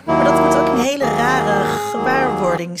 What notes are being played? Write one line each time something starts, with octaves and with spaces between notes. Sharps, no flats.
D#2 D#3 F#3 A#3 E4
D#2 D#3 F#3 A#3 G#4
D#2 D#3 F#3 A#3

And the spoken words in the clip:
maar dat moet ook een hele rare gewaarwording